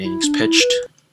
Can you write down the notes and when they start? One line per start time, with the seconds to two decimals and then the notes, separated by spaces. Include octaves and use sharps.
0.04 E4
0.24 D4
0.42 E4
0.60 B4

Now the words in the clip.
innings pitched,